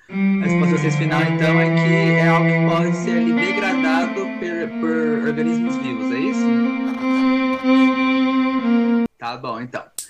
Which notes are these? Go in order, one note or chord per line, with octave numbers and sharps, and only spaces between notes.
G3
F3
D3
E3
E3
E3
F3
A#3
D4
C4
A3
A#3
A#3
C4
C4
A#3
C4
C4
C4
C4
A#3